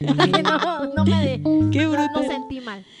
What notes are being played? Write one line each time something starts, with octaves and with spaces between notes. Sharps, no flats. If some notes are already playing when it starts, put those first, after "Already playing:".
D3
F#3
E6
C#4
G2
D3
D#4
G#2
G6
A5
C4
A4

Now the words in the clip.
Porque no, no me de, Qué no- sentí mal.